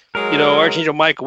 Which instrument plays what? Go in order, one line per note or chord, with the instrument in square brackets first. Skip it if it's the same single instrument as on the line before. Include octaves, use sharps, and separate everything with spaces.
[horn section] F#3 G#3 [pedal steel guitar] A#4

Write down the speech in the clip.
you know, Archangel Michael.